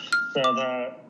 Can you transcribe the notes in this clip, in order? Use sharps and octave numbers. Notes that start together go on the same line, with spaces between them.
F6
D6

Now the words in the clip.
那它